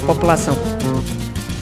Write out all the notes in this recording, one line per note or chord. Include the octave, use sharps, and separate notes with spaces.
C#3
G#4
A3
A#3
A3
C3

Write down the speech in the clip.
população?